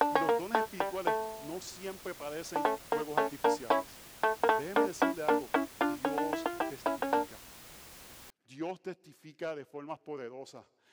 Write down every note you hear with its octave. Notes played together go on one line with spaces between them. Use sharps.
D4
C#4
A#3
A3
G3
A3
D4
A3 C#4
A#3
A3 C#4
A#3 D4
C#4 E4
A3
A#3
A3
A#3 D4
C#4 E4
A#3 D4
C#4 E4
D4 F4
C#4
D4
E4
F4
E4 G4
C#4 E4
C#4
A#3 D4